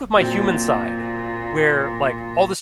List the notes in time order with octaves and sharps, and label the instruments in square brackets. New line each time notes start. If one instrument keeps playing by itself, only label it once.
[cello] A#2 [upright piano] F#3 C4 [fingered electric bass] A#3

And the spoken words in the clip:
with my human side where like all this